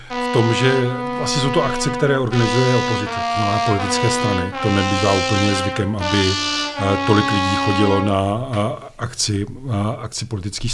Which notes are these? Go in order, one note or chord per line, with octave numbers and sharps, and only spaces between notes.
B3
B3
B3
A#3
B3
C4
D4
C#4